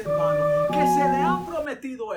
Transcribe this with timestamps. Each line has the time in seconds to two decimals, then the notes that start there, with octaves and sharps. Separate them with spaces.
0.06 D#3 D5 D6
0.69 F3 B3 F#4 G#5